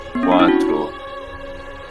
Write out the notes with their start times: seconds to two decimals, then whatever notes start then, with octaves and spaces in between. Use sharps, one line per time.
0.15 B3
0.23 C#4
0.32 D4
0.40 E4
0.48 F#4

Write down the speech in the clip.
quatro.